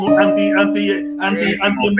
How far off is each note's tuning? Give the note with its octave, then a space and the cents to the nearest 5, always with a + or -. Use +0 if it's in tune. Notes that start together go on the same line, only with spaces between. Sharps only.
D4 +0 D#5 +0